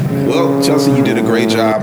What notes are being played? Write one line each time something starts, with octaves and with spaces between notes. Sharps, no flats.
C#3
A2